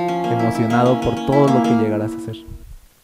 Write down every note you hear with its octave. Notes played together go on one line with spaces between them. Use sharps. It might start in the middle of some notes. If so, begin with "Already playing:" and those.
Already playing: F3
C#4
A#3
E4
E4
A#3
C#4
C#4
C#4
E4
A#3
A#3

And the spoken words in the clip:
emocionado por todo lo que llegarás a hacer.